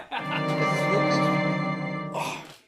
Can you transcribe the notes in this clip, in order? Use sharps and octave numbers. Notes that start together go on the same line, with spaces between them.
D3 D#3 F#3 C4 D5 C7